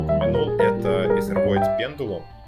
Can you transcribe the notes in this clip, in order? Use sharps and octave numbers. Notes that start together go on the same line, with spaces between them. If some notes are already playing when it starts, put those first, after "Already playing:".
Already playing: D#2
G3 E5
C#5
A#2
A#4
A#2
G#4
G3 A#4
A#2
G#4
G3
G#4
G3 A#4
G3
C#5
G2
G5
E5